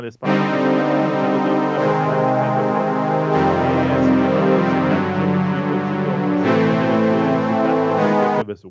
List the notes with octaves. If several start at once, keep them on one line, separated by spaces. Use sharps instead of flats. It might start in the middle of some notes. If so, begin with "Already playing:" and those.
D3 G3 C4 D#4
C3 D#3 G#3 C4
F2 C3 D#3 G3 C4
G2 D3 F#3
A2 E3 A3 C4
D#3 G#3 B3